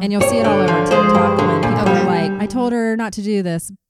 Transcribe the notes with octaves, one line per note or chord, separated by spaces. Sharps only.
G2 C#5
D3
F3
G#3 C5
G2
D3
A#2
G3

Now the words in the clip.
And you'll see it all over TikTok when people Okay. are like, "I told her not to do this,